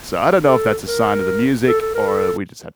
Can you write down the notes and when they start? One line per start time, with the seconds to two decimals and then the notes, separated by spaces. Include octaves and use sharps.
0.47 A4
0.87 A#4
1.67 A4
1.81 A4
1.95 A#4
2.07 A4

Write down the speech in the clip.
So I don't know if that's a sign of the music or we just had